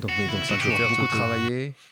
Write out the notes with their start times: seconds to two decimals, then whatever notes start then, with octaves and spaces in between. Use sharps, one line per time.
0.09 F#4
0.19 C#3 E3
0.28 E4
0.48 B2 D3 F#4
0.60 G4
0.70 F#4
0.77 G2 B2
1.06 G2 B2